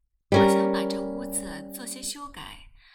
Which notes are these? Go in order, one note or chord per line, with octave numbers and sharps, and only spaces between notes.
G3 C#4 A#4